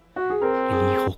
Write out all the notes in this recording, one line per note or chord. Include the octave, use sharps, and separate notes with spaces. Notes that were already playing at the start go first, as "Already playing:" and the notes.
F#4
G#4
C4 A#4
G#4